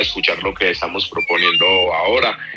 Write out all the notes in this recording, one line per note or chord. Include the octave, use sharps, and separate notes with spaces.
D7
C#7
A#6
D6
F7